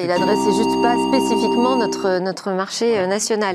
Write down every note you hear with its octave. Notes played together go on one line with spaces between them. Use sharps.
C2 G4 A#5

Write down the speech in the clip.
Il adressait juste pas spécifiquement notre, notre marché euh, national.